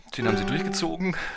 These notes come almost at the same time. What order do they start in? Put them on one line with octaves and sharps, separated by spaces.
F#4 G3 G4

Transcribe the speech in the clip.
den haben sie durchgezogen